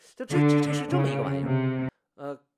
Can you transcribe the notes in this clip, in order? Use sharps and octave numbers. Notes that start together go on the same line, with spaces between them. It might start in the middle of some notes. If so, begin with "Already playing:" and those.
D3
C#3
C3